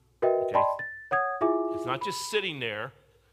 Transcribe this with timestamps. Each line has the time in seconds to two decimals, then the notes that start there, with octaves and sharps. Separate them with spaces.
0.22 F#4 A#4 B4 D#5 E5 G5
0.54 D5 D#5 G5 A5 B5 C6
0.79 A6
1.11 C#5 F#5 D#6 G#6
1.41 E4 F4 G#4 E5 G#5 D6
2.01 B5